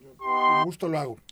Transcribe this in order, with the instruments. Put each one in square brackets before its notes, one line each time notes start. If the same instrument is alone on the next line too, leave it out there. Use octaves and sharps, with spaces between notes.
[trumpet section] B3 D#4 G4 C6